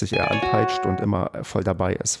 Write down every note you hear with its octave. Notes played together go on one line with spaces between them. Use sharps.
G#5
D5
C#5
F#4